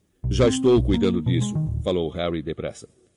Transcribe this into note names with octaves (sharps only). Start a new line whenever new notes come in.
B1
C4
B1
A#3
B2
G#3
D#3
D1